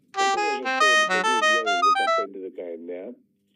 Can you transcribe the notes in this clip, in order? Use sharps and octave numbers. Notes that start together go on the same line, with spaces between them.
G4
G#4
C4
D#5
F#3
A4
D#5
F5
D#6
G5
E5